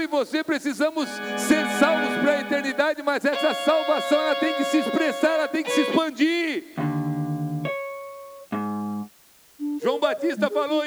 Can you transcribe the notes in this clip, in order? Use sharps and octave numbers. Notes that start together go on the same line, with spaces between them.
G#3 B3 D5 F#5 G#5
C#5 F5
B4 C#5
D#2 D3
C#5
G#2
D4
A#4
D#5
C#5
G#3
G#4
D#4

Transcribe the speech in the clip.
e você precisamos ser salvos para a eternidade, mas essa salvação ela tem que se expressar, ela tem que se expandir. João Batista falou: